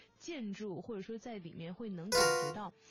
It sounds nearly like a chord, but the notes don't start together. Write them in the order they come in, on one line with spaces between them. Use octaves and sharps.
B4 F4 F#4 A#4